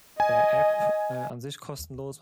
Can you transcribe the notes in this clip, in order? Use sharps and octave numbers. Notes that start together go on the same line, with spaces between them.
D#5 G#5